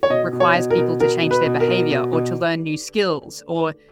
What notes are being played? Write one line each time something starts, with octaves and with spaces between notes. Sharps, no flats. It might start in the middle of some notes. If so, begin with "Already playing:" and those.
C#5
B2 D#5
B2
C#5
B2
A#4
B2
B2 A#4
B2
B4
B2
A#4
B2
B2
B2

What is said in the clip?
requires people to change their behavior or to learn new skills or